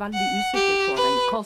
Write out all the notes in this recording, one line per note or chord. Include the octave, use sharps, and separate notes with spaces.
F#5
G4
B4